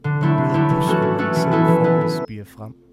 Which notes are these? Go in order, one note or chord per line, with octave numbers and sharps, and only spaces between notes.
D3
F#3 A3 E4 G4
D3
F#3 A3 E4 G4
E3
A3 C#4 F#4 A4
E3
A3 C#4 F#4 A4
E3
B3 E4 A4
E3
B3 E4 A4
E3